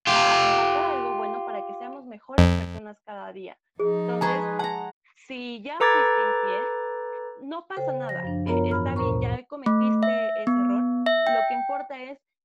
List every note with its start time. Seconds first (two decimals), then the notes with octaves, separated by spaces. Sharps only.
0.07 F4 G4
2.38 F2
3.80 F3 D#4 G#4
4.21 G#3 G#4 B4 A5 A#5 C#6
4.59 F#5 A5 A#5
5.80 A4 B4 A#5 D6 G#6 A6
7.77 C#3 A4 C5 G5
8.08 F3 A#6
8.24 F#2 F3 D4
8.46 F#2 B3 F4 A#4 C#5 A#5
8.71 G#2 E3 B5 F6
8.96 D2 A#2 A#4 C5 A#5 C#6
9.66 A3
10.03 E5
10.47 B3
11.06 E5
11.27 G5